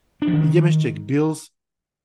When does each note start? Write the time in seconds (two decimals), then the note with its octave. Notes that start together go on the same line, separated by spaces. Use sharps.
0.22 D4
0.28 F3
0.33 D#3